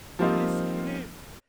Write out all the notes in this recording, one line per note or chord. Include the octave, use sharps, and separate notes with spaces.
F3 G3 A#3 C4 D#4 F4